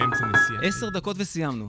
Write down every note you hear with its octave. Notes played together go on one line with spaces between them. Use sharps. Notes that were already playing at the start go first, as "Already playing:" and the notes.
D#6
G#6
E6
G#6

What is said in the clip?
נסיעה. עשר דקות וסיימנו.